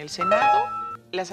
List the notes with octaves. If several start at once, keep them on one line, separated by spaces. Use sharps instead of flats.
E6
D#5
G#5